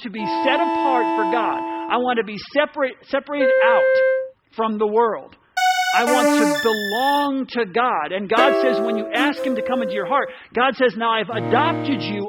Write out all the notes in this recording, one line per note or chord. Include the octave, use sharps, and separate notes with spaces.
E4 A5
C5
F#5
D4
A6
E4 G4 C#5 E5
D4
C5
A#2 D#4